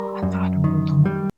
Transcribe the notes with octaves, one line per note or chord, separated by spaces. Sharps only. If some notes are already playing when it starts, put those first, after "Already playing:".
Already playing: G3 A#4
F#2
D#3
G3